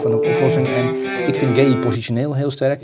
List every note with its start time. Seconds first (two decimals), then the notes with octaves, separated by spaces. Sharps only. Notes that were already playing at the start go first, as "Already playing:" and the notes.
Already playing: D3
0.24 E3
0.34 F3
0.45 E3
0.55 A2
0.65 C3 E3
1.04 C3 G3
1.15 B2 F3
1.25 G2
1.35 A2 D3
1.44 F2 C3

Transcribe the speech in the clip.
van de oplossingen. En ik vind Gay positioneel heel sterk.